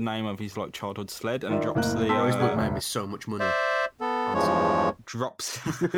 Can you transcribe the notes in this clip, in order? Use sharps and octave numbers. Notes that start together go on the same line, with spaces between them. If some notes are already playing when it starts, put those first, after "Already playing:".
D#3 F4 D5 E5
F#1 A2 A#3 D#5 F5 F#6
B2 G5 A5 C6 E6 B6
G#4 D5 F#5 A#5
F1 D2
C5 D5 E5
B3 A4
E2 G2 F3 G#3 C#5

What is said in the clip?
name of his like childhood sled, and drops the uh, Rosebud made me so much money on Sims. drops